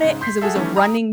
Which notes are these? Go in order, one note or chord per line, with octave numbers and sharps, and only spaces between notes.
G#2 C#3
C6 G6 B6 C7
F#4 G#4 A4 E5
D#3 E3 G3 A3 C#4
A#5 D#6